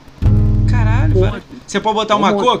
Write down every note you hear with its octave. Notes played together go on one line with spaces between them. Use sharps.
E1 G#2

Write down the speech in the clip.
Caralho, várias- Você pode botar Um uma cor?